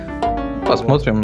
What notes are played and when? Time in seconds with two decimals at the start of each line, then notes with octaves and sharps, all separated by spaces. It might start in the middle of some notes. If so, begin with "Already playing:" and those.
Already playing: G3 E4
0.08 D4
0.22 A#3
0.37 C#4
0.62 G4
0.66 G3 F#4